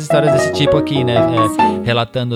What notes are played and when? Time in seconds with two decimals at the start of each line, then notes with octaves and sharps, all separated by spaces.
0.10 E3 E5
0.27 F#2 E5
0.38 D#5
0.53 F#2
0.67 C#5
0.74 D#4
0.95 F#2
1.16 E3 E5
1.37 D#4 C#6
1.59 F#2 A5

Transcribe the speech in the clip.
histórias desse tipo aqui, né? É, relatando